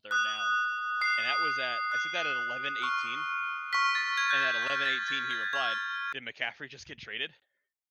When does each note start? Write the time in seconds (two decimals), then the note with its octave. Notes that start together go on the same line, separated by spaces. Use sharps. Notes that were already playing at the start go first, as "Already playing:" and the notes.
0.11 D#6 F#6
1.01 D#6 F#6 C7
1.91 D#6 F#6
2.82 C#6 F6
3.73 C#6 F6 B6
3.95 A6
4.17 G#6
4.30 G6
4.41 G#6
4.62 C#6 G6
4.67 F6
4.86 A6
5.08 A6
5.31 G#6
5.53 C#6 F6 G#6